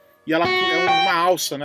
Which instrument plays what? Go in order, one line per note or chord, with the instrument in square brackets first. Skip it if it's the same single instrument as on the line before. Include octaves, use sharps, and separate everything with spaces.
[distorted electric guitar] F#4
G5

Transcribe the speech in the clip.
e ela é uma alça, né?